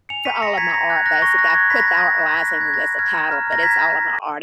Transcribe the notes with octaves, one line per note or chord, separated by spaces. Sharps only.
G#5 C#7 F7
C#6 B6 D#7
A#5 A#6 C#7
A#5 G#6 B6
A#5 A#6
F#6 G#6
F#6 A#6
C#6 A#6
F#6 A#6
C#6 G#6
B5 B6
A#6
B5 G#6
F#6 A#6
B5
F#6 B6
F#6 A#6
G#6
F#6
A#6
F#6
F6 G#6
A#5
F6
A#5
A#6
A#5 G#6 B6
A#5
A#5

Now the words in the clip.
for all of my art, basically. I put the art licensing as a title, but it's all of my art.